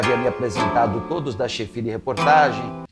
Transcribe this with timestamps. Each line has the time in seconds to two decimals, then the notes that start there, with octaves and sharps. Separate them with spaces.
0.03 F4 G4 G#4 A#4 C5 C#5
0.55 F3 F#3 A3 D4 E4
2.17 E3 C4 G4 B4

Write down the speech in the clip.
havia me apresentado todos da chefia de reportagem,